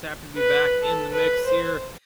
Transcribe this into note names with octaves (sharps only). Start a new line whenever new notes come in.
B4
A4
B4
C5